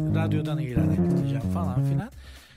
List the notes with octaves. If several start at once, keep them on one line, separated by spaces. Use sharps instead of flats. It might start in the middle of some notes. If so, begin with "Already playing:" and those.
Already playing: D#3
G#2
F#2 D#3
F3
C#3
F#2
C#3